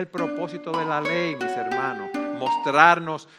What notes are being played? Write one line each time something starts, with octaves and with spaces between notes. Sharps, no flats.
D4
B5
C#5
F#4
G4
D4
A#5